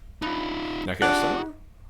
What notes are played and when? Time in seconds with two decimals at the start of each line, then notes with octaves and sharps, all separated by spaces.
0.22 G2 D#4 F4
1.02 D4 F4 G4 G#4 F#5 F#6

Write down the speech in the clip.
Nějaký astronom?